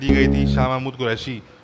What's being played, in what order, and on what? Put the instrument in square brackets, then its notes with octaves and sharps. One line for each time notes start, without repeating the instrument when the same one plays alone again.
[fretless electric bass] C#2 C#3